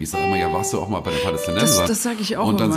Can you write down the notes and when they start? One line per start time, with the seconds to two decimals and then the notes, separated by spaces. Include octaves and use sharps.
0.13 G4
1.05 B4
1.36 D5